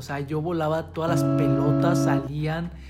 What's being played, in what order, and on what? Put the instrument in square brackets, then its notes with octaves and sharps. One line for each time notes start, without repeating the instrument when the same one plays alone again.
[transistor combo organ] C#3 E4